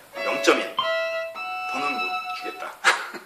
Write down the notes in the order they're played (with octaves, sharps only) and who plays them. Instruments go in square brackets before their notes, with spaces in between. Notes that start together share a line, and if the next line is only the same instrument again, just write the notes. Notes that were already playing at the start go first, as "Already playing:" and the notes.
[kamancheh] C#5 E5
[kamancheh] E5 F6 [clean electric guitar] C6
[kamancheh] F#5 E6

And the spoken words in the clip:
0.1. 더는 못 주겠다.